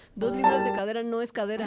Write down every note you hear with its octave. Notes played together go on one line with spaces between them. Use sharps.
G3
G3 A5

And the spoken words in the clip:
Dos libras de cadera no es cadera.